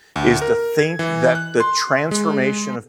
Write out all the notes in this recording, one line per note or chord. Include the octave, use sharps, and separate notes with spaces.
D2
A#4
G#6
E3
F#6
C6
G#3